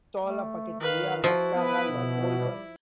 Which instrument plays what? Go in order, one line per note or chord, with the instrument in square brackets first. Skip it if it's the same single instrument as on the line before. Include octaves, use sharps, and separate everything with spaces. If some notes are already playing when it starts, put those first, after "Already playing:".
[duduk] A3
[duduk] D#3 [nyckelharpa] B4 F5
[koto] F3 [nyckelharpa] E4 [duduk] F#4
[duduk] B3 [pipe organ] B4
[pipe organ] B2
[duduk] G3